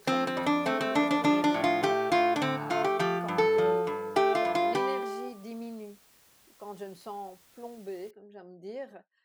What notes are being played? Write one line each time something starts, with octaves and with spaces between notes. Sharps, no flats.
F3 C4
C4
F2
D4
A3 C4
C4
F2 D4
D4
F3 D4
D4
A2
F4
A3 G4
A2 F4
D4
D3 C4
A3 F4
G4
F3 G4
G2
A4
F3
G2
A3 G4
F4
G2
F4
G3 G4